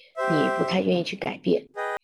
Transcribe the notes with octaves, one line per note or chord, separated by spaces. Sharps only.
G4 C5 E5
G#4 B4 D#5 G5